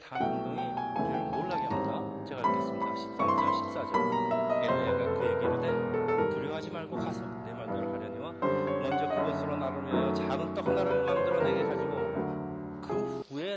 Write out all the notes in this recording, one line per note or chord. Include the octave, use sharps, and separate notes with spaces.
F#5
C2 B2 F#3 A3 G5
G5
G#5
E1 D#2 C#3 E3 A3 G#5
G5
G#5
A5
A1 G#2 D#3 G3 C4 A#5
A1 A2 E3 G3 C4 B5
B5
G2 E3 A3 C4 C#6
C6
B5
C6
B1 B2 G3 A#3 B5
A#5
E5
D#5
F#1 F2 C3 C5
B4
A4
B4
A#4
E1 E2 B2 G#3 B4
A#4
A4
A4
G#2 D#3 G3 A#4
C2 A#2 F#3
G2 E3 G3 B3 D4
F#2 D3 G3 C5
C#5
F#5
D#5
F#1 F#2 D3 E5
F#2 D#3 F#3 A3
F1 E2 C#3 F#3 B4
B4
C#5
C5
B4
F1 F2 C#3 E3 G3 A#4
A4
A#4
A#4
D2 D3 F#3
C2 C3 F3 G#4